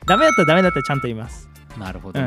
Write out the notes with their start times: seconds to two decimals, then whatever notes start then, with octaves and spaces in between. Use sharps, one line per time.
0.08 E6
0.18 F6
0.28 C#7